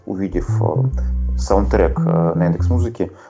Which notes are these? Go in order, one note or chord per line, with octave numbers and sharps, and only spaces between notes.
D#1
A2
C3
B1
B1
E3
E3
F2